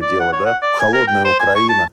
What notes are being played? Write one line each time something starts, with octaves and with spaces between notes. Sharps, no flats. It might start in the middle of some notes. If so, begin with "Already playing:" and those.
D5
F#5
C#5
F#5
D5
G#5
A#4
G5
C5
G#5
C#6
A5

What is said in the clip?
дела, да, холодная Украина,